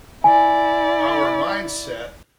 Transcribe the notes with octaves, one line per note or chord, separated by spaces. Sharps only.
E4 D5 G#5